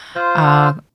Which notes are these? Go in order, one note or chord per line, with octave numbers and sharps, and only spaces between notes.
F4 C5